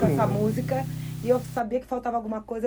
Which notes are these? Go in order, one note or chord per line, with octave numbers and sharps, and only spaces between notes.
B2 D#3 F#3 C#4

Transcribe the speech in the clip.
com essa lindo. música e eu sabia que faltava alguma coisa.